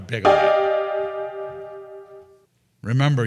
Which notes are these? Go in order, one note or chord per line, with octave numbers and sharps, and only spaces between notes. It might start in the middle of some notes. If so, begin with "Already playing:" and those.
G4 D5 D#5 F5 G5 G#5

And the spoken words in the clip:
big on it. Remember,